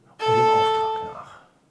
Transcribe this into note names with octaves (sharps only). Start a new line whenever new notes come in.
A4